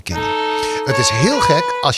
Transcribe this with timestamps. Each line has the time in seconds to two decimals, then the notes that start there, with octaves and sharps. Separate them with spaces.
0.13 D#4 A4
0.91 C#5 A5
1.32 B4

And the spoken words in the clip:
kinderen. Het is heel gek als